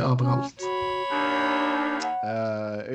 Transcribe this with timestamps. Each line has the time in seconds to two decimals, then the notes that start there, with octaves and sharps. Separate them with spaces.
0.20 C#4
0.60 F#4 C#5 B5
1.11 D#2 D4
2.02 F#5